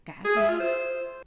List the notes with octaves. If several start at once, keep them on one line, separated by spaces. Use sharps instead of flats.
G#4
E5
F4
C5